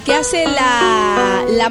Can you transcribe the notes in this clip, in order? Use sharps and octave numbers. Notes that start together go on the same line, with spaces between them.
B4
C#4
F#4
B3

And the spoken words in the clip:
que hace la, la